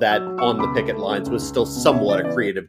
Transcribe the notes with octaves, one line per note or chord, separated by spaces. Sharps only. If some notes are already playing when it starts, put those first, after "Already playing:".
F#3 E6
F#3
C#6 E6
B2
C#2 B5 D6
A3
A3
C#3
C#2
C#2
C#2
B2
C#3 C#5 E5
E3 D5
B3 D5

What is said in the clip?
that on the picket lines was still somewhat a creative